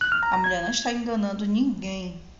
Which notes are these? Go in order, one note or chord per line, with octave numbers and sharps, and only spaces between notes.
F#6
F6
A#5
A#5
G#6